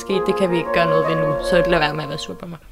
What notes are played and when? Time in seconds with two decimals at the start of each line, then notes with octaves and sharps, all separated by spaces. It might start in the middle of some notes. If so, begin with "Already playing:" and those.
Already playing: A#3 F4
0.09 F3 G#4
0.28 F4 G#4
0.46 A#3 A#4
0.65 F4 C#5
0.84 A#3 C#5
1.03 F3 D#5
1.08 C#5
1.22 F3
1.40 F3 C#5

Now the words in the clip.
sket, det kan vi ikke gøre noget ved nu, så lad være med at være sur på mig.